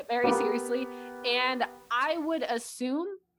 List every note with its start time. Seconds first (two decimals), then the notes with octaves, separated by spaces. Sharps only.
0.24 B3 G4 A#4 B4